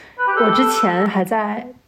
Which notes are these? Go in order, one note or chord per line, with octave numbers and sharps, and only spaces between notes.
B4
G4
A4